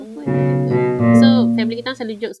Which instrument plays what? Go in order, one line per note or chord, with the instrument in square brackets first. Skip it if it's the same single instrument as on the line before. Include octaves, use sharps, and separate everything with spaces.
[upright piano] B1 [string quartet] C#3
[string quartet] B2 [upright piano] F#3
[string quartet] A#2
[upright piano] A#3